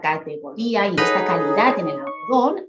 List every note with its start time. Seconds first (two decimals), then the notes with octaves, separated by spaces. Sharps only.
0.97 D#4 G#4 A4 B4 C#5 F#5 A#5 D#6
2.07 C#6